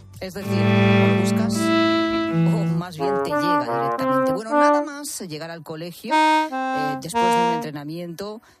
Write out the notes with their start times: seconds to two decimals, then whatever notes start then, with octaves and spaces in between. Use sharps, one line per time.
0.45 A2 G3 A3
1.57 E4
2.28 E3
3.00 C#3
3.30 D4
3.65 A#2
3.98 C4
4.51 D4
6.11 D#4
6.51 C4
7.14 A#3